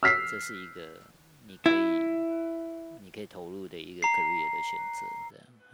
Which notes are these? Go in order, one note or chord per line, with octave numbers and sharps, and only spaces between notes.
E6 F6 B6 C7
E4
A#5 C7